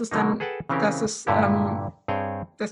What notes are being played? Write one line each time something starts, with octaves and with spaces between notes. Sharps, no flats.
B2 D3 F#3 A#3 D#4
G#4 A4 B4 F#5 G5 A5
C#3 E3 C4 C#4 G4 A#4
G2 A#2 D3 E4 G4
G2 C4 G#4 C#5 G5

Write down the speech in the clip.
es dann, dass es ähm, dass